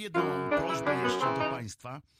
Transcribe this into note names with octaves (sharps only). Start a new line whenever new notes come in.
F#2 F4
C#3 E3 D4
E4
F#2 D4
B3
C#3 E3 C4
D#4